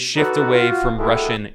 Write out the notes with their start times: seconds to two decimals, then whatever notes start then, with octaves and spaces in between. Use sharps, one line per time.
0.15 D#4 F#4 A4 B4 D5 A#5
0.53 F4 F#4
0.98 G#3 A#3 E4 F#4 G4 A4